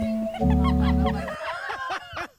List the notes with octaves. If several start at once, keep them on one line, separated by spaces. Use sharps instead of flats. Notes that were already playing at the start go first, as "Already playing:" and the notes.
Already playing: A3
D2 D3 F#3 B3